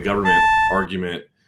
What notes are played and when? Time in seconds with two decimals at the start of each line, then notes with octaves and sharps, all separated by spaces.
0.25 A5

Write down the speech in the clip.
government argument